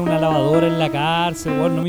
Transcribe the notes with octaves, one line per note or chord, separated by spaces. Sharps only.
D#4
D#4
E4
C4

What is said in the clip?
una lavadora en la cárcel, weón, no me